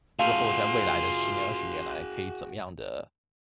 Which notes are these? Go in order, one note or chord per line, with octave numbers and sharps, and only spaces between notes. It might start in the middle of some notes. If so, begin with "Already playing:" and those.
A3 F4 F#4 G#4 F5 C6